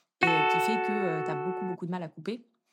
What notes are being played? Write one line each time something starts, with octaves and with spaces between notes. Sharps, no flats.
F#4 A4